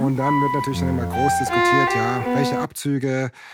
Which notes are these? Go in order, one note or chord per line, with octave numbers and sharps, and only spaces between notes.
B5
F2
G5
F4
G4
B3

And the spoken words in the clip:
Und dann wird natürlich dann immer groß diskutiert, ja, welche Abzüge